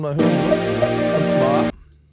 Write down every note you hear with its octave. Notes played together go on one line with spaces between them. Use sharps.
A2 F3 A#3 D#4 G4 D5
D#5
A#2 F3 A#3 D#4 G4 D#5
D5
D#5
D5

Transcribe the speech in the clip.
Mal hören müsst. Und zwar